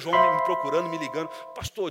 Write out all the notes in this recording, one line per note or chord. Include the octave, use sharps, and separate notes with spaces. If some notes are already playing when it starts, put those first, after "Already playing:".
C5 E5 F5 B5 C6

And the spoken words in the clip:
João me procurando, me ligando, pastor,